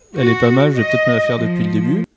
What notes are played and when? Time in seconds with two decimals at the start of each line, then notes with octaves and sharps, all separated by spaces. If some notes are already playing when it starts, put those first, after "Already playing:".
0.16 F#4
0.77 D#5
1.40 F3